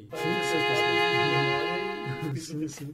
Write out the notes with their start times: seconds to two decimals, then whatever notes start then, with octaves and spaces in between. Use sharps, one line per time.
0.16 F4 G#4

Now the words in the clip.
E... Para ser testado exige memória e... sim, sim.